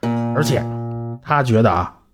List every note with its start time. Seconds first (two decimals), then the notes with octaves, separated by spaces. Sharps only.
0.03 A#2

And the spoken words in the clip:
而且，他觉得啊，